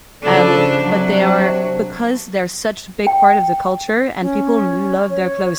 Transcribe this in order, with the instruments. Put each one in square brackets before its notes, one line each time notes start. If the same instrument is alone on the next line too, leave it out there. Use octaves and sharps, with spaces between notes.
[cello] C#3 D4 [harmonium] F3 A4 D5
[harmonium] C3 D4 [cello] F#3
[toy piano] G5
[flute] C#4
C#5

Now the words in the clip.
Um, but they are, because they're such a big part of the culture and people love their clothes.